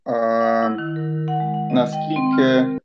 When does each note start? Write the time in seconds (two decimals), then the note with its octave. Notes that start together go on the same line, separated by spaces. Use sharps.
0.41 F#5
0.62 E4
0.78 D#3
0.96 A#4
1.28 F#5
1.40 G#3
1.54 F#5
1.70 D#5
1.93 G5
2.16 C4
2.32 F6
2.47 A#4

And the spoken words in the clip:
Е, Наскільки